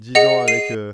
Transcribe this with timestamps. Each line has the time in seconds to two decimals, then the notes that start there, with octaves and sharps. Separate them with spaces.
0.15 G#4 D#5 F#5 C#7 F7
0.48 C7 D#7